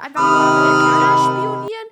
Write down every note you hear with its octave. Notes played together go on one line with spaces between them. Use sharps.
C3 D#3 A3 B5 D#6 F6